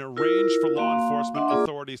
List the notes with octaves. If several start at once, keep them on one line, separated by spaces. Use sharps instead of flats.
E4 F4 A#4
A#3 F#4 F5 C6
D4 D#5 E5 F#5 C6
A#3 F4 G#4 D5 D6